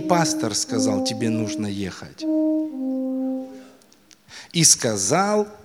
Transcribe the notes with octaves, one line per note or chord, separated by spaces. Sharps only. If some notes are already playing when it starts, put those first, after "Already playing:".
Already playing: D#4
C4
D#4
D#4
C4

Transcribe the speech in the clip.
пастор сказал, тебе нужно ехать. И сказал